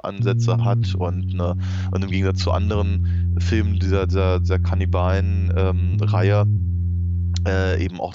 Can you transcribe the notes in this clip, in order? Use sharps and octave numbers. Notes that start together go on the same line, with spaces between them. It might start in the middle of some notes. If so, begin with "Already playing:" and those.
A#2
F#2
F#2
F2
F2
F2
G#2
F2